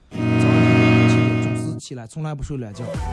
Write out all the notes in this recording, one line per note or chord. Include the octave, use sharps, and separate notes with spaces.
F#2 A#2 D#4